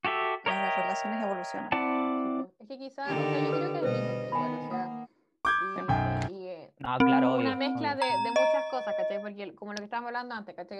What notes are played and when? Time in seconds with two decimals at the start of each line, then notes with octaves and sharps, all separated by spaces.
0.05 F#4 G4 A4 E5
0.46 A#4 C#5 D#5 E5 G5
1.72 C4 E4 D5 F#5 A5
3.06 D3 D#3 G4
3.48 A4 B4
3.82 B2 G3 B4 C5 D#5
4.32 D#3 B3 G#5 B5
4.71 A#3 F#5 D#6
5.45 D6 G6 G#6
5.88 B1 F#2 G5 G#5
7.00 C4
8.02 A#5
8.36 D#5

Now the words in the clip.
las relaciones evolucionan. Sí, pues. Es que quizá, o sea, yo creo que hay límite igual, o sea, y, y, eh, No, claro, como obvio. una mezcla obvio, de, sí. de muchas cosas, ¿cachai? Porque como lo que estábamos hablando antes, ¿cachai?